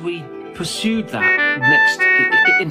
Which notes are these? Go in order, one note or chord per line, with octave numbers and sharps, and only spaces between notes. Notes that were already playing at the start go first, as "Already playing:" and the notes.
F#4
D4
A5
F#4
A5
F#5